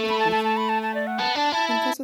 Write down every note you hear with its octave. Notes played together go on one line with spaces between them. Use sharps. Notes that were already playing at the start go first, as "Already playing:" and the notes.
Already playing: A3
B5
A5
A5
A5
B5
A5
A5
D5
F#5
B3 A5
D4 A5
E4 A5
A5